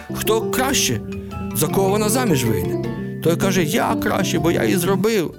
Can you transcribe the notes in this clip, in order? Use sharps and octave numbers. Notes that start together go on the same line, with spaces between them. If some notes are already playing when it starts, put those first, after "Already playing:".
C3 G3 E4
F4
A2 G3 G4
A2 G3
A2 G3
A2 G3
C3 F3 F4
A#4
C3 F3 A4
G4
C3 E3 G3 A#4
A4
C3 E3 G3 F4
E4
A#3
C3 G3
C3 G3 A3
A#3
A2 G3 A3
A#3
A2 G3 D4
C3 G3 E4
F4
C3 G3
C3 F3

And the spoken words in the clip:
Хто краще, за кого вона заміж вийде? Той каже, я краще, бо я її зробив.